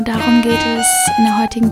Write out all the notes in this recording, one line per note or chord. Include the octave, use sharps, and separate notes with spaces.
D#4
D#4
F#5
G#5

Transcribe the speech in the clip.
darum geht es in der heutigen